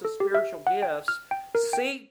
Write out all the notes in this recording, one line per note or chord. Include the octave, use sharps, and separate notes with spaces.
A4
G4
E5
F#5
G5
F6
G5
A#4
G5